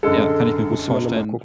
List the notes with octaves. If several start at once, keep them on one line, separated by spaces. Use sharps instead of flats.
F#2 D3 G#3 A4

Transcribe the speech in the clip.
Ja, kann ich mir gut vorstellen,